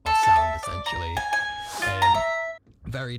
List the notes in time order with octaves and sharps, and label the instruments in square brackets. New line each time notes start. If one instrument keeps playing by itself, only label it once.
[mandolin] A4
A4
E5
D5
A#5
G#5
G#5
F4
A#5
E5